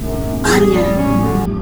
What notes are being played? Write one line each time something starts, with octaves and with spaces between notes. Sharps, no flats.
F#2
G#4
G3
C#4
D3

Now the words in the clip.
Anya,